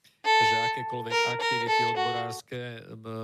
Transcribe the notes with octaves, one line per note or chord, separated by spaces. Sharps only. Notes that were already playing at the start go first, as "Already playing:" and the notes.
A4
A#4
A#4
A4
F#4